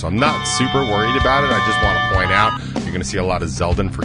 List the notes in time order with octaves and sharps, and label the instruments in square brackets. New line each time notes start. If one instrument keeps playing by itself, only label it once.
[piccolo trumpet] A4 [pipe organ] F#5 C6 D6
[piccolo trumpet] D5
[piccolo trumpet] G#5 [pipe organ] A#5 B5 D#6